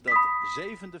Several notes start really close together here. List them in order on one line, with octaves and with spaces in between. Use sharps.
B6 D#6 B5